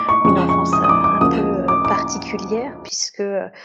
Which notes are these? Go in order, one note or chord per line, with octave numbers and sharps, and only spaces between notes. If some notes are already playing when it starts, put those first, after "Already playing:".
Already playing: D6
C#6
F2 C#3 F3 G#3 C#6
C#6
D#6
D#6
D6
D6
D2 C#3 F3 A#3 D#6
D6
D6